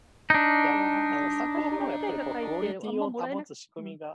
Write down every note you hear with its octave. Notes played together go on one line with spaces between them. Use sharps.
D4 D#4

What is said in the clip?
いやいや、なんかあのサッカーフォローはやっぱりこう、クオリティを保つ仕組みが。